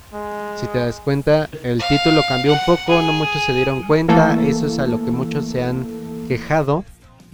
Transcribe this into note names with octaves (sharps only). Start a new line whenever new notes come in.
G#3
F5
F#5
G#4
E3 A3 A#3 A4